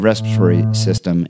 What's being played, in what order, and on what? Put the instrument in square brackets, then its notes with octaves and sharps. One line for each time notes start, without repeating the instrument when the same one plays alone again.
[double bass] A2